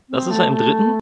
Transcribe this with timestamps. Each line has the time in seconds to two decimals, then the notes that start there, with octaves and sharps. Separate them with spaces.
0.10 C4
0.30 A3
0.50 A3